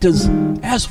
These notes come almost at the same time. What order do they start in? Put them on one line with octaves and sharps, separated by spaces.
G#3 G3 F4 D#3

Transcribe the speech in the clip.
does as